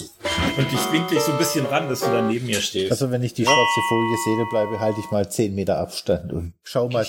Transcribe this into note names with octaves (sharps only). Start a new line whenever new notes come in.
E4 D5 B5 C7 G7
F#3 G#3 A#3 D#6 G7
A4 A#4 D5
C#3
F3 C#4 G4 A#4 F5
A#5 C#6 B6 D#7 F#7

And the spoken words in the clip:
Und ich wink dich so ein bisschen ran, dass du da neben mir stehst. Also wenn ich die Ja. schwarze Folie sehe, dann bleibe halte ich mal zehn Meter Abstand und schau mal Ich